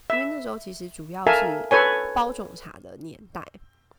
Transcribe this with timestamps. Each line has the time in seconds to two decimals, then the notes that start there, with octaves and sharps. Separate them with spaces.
0.10 E5
1.27 A4 A#4 E5 F5 G#5 A5
1.71 A4 B4 C#5 G#5